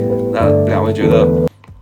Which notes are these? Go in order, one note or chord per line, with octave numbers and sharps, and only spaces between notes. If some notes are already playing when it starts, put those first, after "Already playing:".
Already playing: A2 G3 B3
B4
G2 D3 A3 D5
A4
E2 D3 A3 A4
B4
B4